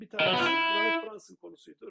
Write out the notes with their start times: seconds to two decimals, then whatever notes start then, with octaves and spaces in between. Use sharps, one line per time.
0.20 D#3
0.27 F#3
0.33 B3
0.40 F4
0.46 E4